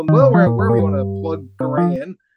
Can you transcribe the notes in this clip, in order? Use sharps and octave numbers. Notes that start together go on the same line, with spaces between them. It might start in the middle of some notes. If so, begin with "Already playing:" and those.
D#3
C3
F3
A#2
G2
A#2
G2
C3
F3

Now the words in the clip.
And well, where, wherever you want to plug Correa in,